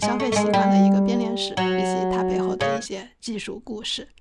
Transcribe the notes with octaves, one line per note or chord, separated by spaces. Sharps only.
G#3
A3
A3
G#3
G3
F#3
C#3